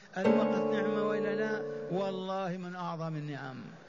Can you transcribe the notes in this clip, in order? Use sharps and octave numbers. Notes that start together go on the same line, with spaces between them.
D3 A3 A#3 C#4 C5 C#5